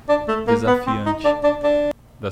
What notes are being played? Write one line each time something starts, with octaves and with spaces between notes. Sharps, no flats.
D4
A3
A#3
B3
C4
D#4
D4
D4
D4